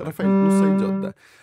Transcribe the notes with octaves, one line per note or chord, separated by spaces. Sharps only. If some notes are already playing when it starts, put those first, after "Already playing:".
G3